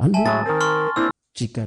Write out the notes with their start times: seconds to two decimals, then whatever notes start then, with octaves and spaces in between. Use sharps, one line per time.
0.14 E5 G#5 A5
0.26 A2 F#3 G#3 A6
0.46 D#3 C4 A#4
0.60 C6 C#6 F6
0.96 A#3 C4 D4 E4 E6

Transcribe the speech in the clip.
anhu. Jika